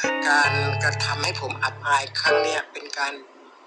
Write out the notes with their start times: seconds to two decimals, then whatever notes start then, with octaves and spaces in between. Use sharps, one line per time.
0.04 C#4 D#4 C5 A#5
0.44 G#2 C#3 A4 E5 G#5
2.26 F#4 A4 D5 G5 C6 F#6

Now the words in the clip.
การกระทำให้ผมอับอายครั้งเนี้ยเป็นการ